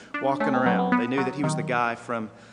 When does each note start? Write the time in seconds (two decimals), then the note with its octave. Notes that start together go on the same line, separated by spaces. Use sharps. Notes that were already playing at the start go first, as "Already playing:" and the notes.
0.14 D4
0.40 A3 C#4
0.54 C4
0.66 F#3 B3
0.79 B3
0.92 B3
1.18 F#3
1.44 D#3